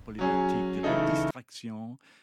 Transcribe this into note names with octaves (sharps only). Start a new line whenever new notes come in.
F#3 C#4 G#4
C#3 E3 A3 D#4 A4